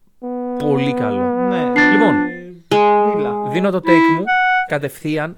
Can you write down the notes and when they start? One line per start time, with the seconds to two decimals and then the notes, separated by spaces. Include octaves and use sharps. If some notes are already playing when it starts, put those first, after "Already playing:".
0.23 B3
1.76 D4 A6 C7
2.71 G#3
3.86 E4
4.27 F#5